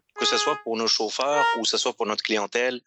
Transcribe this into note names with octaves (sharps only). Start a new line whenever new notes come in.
G#4
A#4